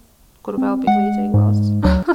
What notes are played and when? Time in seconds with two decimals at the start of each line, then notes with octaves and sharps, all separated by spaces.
0.58 C4
0.87 G#3 F#5
1.34 G#2
1.85 D2 F#3